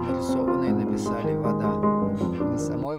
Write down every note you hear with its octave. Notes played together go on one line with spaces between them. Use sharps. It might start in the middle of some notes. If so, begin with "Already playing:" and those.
Already playing: F2 F4
C4
C4
F4
G#2
G#2
G#3
D#3
G#3
G#3
G#3
G2
F2
D4
D#3